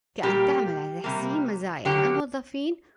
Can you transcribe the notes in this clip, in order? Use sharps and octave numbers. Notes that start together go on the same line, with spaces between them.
A#2 G3 A#3 G4
C3 G3 A#3
D3 F#3 A#3 G4